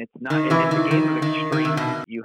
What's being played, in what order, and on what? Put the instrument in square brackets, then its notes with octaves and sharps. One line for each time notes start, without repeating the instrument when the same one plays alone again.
[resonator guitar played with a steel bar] D#3
C3 E3
D#3
D#3
D#3
D#3
C3
B2